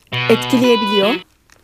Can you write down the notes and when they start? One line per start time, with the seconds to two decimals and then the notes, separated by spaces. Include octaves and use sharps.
0.13 B2
0.64 B4
1.03 F#3